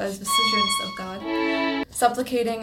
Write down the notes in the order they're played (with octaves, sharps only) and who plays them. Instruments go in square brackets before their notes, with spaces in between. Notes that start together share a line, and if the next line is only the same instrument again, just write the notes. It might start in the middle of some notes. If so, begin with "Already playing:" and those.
[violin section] C#6
C#4 E4 A4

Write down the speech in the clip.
as vicegerents of God, supplicating